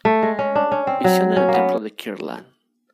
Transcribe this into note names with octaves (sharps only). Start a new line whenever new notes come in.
A3
G#3
C#4
D4
C#4
C4
F#3
C#4
A#3
B3